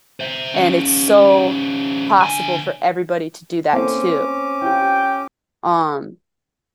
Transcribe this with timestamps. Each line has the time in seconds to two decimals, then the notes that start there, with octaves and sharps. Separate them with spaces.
0.20 C5 E5
0.54 D#3 C#4
2.21 D3 G#5
3.73 A#3 C4 C#4 E4 A4 D6
4.62 E4 F4 G4 G5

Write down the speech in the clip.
And it's so possible for everybody to do that too. Um